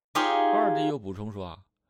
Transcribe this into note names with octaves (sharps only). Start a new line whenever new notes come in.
D#4 F4 G4 G#4 C#5